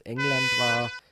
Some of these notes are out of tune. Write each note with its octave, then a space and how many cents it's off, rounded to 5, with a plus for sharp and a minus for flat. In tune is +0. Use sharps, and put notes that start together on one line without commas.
B4 +15